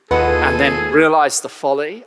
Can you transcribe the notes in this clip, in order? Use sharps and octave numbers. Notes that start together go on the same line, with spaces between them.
D#2 F4 G#4 A4 B4 D#5 F#5 D#7